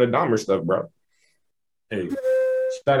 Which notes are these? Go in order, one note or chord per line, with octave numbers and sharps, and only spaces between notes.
C#4
C#5
C5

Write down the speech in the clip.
the Dahmer stuff, bro. Hey, shout